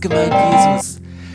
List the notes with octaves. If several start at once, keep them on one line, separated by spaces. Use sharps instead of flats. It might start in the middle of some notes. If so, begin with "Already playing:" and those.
A#3 D#4
G3 C4
G3 C4